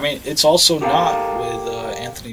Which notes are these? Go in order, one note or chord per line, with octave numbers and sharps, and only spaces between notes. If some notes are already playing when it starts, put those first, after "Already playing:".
G4 A4 A#4 F5 G5 A#5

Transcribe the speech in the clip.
mean, it's also not with uh, Anthony